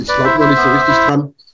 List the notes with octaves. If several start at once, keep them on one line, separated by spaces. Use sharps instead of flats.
B4 D5
E4 C5 E5
C5 E5
B3
E4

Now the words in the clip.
Ich glaube noch nicht so richtig dran.